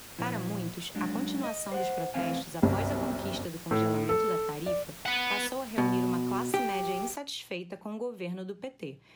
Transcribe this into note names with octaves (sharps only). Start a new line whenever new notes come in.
A#2 F3 E4
F#3 G#3 D4
D#5
C5 F#5
E3 A3 C4 F5 G#5
G1 C2 F#2 C3
A2
A4
D5
B4 F#5
B2
G4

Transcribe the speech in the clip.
Para muitos, a continuação dos protestos após a conquista do congelamento da tarifa passou a reunir uma classe média insatisfeita com o governo do PT,